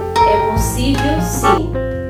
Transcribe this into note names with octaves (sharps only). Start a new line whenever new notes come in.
A#4
G#4 G#5
C#4 G4 A4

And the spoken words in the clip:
é possível sim